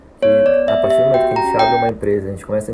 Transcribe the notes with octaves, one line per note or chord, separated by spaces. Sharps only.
B3 C#5
D5
B3
E5
G4
E5
F#4 G5
A#5
C#4
G5